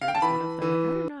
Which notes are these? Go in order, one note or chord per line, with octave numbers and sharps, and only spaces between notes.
F5
G5
A5
E3 B5
E3